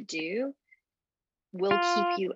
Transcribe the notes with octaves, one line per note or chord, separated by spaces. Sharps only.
F4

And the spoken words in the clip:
do will keep you